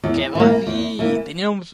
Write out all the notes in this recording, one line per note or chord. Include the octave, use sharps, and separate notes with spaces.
E2
E3 A#3
E2
E3 A#3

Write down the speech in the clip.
quedó así, teníamos